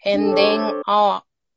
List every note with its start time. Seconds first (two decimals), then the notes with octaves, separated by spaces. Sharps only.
0.14 D4
0.20 A4
0.26 G4
0.32 C#5
0.37 C5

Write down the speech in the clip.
And then, uh,